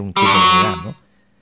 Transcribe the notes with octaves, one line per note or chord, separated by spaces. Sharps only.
G3
G2
F#3